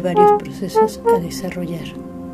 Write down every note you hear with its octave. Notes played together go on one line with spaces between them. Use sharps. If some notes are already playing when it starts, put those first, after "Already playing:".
G#4
A4
A#4